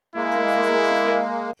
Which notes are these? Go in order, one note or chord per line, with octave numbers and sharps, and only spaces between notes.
G#3 A#3 E4